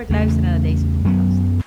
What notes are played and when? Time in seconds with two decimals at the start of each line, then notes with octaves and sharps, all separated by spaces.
0.09 E2 C#3 A3
1.04 F#2 F#3 B3